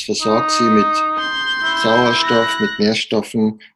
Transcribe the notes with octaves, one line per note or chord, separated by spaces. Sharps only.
D#4
C6 G6
E4
F#6 A#6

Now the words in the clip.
versorgt sie mit Sauerstoff, mit Nährstoffen